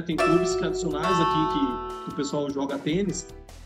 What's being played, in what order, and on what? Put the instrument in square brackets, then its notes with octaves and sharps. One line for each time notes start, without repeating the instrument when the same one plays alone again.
[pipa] F4 D5 E5 [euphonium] F#4
[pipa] A3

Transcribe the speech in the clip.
Tem clubes tradicionais aqui que, que o pessoal joga tênis.